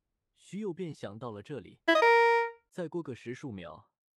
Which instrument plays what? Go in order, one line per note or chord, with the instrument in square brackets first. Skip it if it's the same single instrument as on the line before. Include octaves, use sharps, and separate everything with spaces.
[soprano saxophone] E4
D#5
A#4